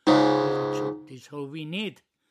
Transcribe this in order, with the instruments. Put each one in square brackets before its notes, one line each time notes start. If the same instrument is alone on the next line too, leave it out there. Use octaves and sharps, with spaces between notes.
[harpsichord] C#2 G#2 C#3 [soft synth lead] D#4